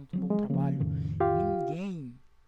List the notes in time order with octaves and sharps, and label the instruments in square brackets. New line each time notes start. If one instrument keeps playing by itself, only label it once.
[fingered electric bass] F3 F#3 C4
[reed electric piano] G#3
[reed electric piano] C#3 [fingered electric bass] F3 A#3
[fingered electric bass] F2 A2 D#3
[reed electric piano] F4 G4 F5